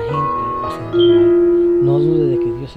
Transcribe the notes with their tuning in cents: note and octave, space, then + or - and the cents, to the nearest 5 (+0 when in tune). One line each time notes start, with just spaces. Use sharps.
C#6 -30
F4 -10